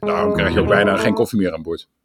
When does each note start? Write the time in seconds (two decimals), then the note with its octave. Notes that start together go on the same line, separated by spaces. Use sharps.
0.03 G#3
0.19 G#3
0.35 E2
0.51 B2
0.67 G#3
0.83 E4
0.99 A3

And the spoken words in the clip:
Daarom krijg je ook bijna geen koffie meer aan boord.